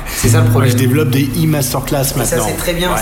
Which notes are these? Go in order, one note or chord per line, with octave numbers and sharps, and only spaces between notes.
A2 B3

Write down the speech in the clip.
C'est ça le problème. Moi, je développe des e-masterclass maintenant. Ça, c'est très bien, ouais.